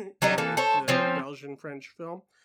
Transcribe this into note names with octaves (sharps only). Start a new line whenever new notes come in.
F#3 G3 D#4 D#5
E3 A#3 A4
A4 C5 C#5
F3 C4 C#4